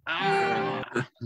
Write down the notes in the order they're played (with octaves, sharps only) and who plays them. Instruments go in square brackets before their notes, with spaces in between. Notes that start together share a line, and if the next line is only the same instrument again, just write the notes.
[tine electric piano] E3 G3 C4 [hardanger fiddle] G4
[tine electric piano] B2 A3 D4 G4 C5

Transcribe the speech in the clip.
Ah.